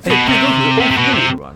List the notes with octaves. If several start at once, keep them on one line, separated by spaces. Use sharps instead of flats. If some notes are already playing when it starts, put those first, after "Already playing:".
B2
C3
C3
C3
B2
C3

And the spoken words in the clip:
这这都属于 old school 是吧？